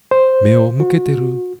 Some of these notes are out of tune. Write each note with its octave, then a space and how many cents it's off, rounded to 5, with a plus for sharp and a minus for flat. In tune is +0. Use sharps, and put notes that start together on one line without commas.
C5 +0
F#4 -35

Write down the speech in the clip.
目を向けてる